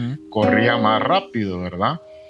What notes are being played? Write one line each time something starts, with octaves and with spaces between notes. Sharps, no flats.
B3 C#4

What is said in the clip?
corría más rápido, ¿verdad?